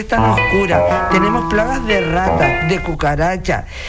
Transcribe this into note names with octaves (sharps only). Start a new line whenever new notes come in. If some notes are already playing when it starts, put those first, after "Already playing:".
A2
B4
F2
F#3
E3
A#4
E2
F4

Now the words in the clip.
están oscuras, tenemos plagas de ratas, de cucarachas.